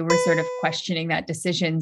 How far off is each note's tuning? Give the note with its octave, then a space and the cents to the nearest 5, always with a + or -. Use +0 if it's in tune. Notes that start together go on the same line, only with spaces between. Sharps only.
B4 +20